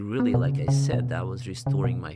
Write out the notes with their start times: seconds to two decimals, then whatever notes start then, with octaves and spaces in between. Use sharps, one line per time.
0.20 B3
0.34 B2
0.44 C#3
0.68 C#3
0.93 B2
1.66 C#3
1.84 B2